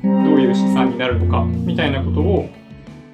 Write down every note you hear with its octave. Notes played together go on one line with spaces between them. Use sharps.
G3 C4 A#5
F2 A#2